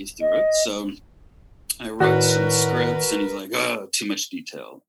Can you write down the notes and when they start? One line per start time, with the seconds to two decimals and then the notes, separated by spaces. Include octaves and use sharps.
0.21 D#5
2.00 A2 D#3 F#4 A#4 B4 D5 F#6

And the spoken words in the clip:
you through it. So I wrote some scripts and he's like, oh, too much detail.